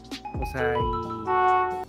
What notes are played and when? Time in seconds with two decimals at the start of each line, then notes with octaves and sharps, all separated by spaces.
0.25 G#5
0.42 G#5
0.60 A4
0.75 B5
0.93 E6
1.10 E6
1.27 F#4 A5
1.44 F#5
1.61 F#5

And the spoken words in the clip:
O sea, y,